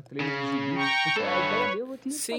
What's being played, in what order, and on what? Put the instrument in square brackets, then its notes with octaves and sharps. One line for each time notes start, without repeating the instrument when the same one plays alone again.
[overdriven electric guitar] C#3
[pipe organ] G5 A#5 C#6
[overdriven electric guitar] G2 A4 [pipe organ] B4 C#5